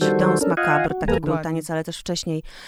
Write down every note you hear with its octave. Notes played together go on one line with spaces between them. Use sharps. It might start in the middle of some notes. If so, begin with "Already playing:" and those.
D#3 G3 F#4 A4 C5
C#4 D4 A4 A#4
F4 D#5 F5 F#5 G#5
F#4
E2 A#3 A4 B4 G#5 A#5
D3